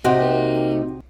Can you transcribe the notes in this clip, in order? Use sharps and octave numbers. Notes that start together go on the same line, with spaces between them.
C3 D#4 F#4 G4